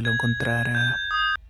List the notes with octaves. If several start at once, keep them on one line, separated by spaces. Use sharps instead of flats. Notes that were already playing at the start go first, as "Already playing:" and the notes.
G#6
G6
D#6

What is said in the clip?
lo encontrara.